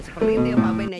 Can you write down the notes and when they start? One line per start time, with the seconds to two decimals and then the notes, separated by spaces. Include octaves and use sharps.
0.21 A3
0.37 B2
0.57 A2